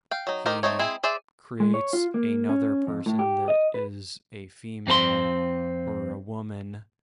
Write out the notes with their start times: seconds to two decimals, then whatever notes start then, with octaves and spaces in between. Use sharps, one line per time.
0.11 F5 G5
0.27 F#3 D#4
0.46 D#3 D#4 G4 A#4 C5
0.63 A3 C4 D#4 C#5
0.79 G#3 C4 E4 G#4
1.03 G#4 C5 D5 E5
1.60 G#3
1.74 C#5
1.93 F4
2.14 A#3
2.49 C#4
2.87 F2
3.06 A2
3.19 G4
3.48 D#5
3.74 B4
4.87 F2 C4 A4 C6